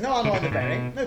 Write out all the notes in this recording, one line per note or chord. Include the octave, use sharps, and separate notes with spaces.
C#3
A2
C#3
G#2
B2